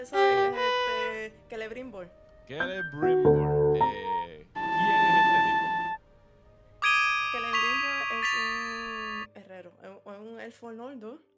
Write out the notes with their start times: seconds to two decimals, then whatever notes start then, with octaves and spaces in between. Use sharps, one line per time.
0.15 G4
0.55 B4
2.60 G6
3.02 F#4
3.25 D2
3.81 A#5
4.60 A5
6.82 D6 D#6 G#6 D7 D#7 G7
7.53 C#6 B6 F7
8.23 A6 B6 F7